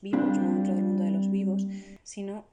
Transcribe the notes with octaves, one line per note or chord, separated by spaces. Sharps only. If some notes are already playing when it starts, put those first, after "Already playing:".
G3 A#3 C4 D4